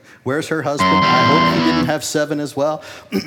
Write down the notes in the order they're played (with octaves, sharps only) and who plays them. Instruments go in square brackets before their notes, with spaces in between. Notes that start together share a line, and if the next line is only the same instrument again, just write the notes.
[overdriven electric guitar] F#2 [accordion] C6
[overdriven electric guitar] E2 G3
E2 E3